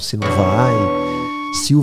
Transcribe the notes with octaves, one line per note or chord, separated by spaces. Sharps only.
E2 B2 D4 C#5 C#6